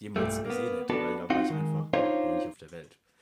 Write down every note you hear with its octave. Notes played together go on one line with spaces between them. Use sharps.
B1 G2 A#2 G3 A3
A#3 B3
B3 D4 F#4 A4
C4 D#4 F4 F#4 F#5
D#3 G#3
D4 D#4 F4 C5 C#5